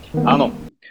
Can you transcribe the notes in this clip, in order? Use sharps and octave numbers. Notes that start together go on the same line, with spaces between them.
D#3 G3 A#3 B3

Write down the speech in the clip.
Áno,